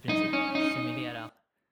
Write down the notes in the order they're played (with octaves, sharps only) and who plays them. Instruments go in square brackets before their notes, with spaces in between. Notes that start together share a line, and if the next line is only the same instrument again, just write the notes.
[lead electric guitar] D#4
C#4
D#4